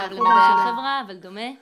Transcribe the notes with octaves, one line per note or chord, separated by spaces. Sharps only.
A#5 C#6 F6 G6